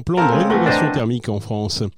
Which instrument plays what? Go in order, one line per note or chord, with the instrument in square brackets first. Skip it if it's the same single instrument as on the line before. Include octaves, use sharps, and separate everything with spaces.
[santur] A#3 C4 A4 [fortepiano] A#4 A5 A#5
[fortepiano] C#3 G#3
[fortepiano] E3 A3 [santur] A#4 F#5 C#6
[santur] C4 D5 A5 [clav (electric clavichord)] D4 C5 D#5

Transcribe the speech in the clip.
plan de rénovation thermique en France.